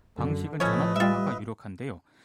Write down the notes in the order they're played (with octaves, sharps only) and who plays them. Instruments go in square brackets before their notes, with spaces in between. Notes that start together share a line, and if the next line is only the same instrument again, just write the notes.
[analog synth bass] F#2 [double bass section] D3
[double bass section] A1 [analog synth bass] F3 [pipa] A3 C#4 C#5 [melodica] B4 D#5
[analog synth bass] G3 [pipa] F4 E5